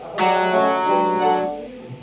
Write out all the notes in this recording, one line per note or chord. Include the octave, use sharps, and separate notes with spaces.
F#3 G4 D5 F#5
A3 C#4 F#4
D4 G4 B4
D4 A4 D5 F#5